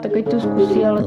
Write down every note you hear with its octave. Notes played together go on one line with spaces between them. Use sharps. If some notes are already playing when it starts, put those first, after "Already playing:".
Already playing: D#3
G#4
C#3 C#4 A4
G#2 G#3 G#4
G4
G4
F#4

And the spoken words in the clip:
tak ať to zkusí, ale hmm.